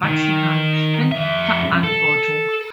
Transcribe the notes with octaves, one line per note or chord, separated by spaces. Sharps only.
D#3
F2 E5
A4